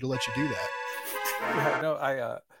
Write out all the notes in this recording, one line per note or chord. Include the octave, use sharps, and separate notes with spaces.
B4 C#5 A5
G#4 C5 B5
C3 A3 D#4 F4 A4 A#4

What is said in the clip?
to let you do that. Yeah, no, I uh